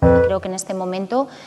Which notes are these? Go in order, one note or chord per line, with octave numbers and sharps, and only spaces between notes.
F2 B4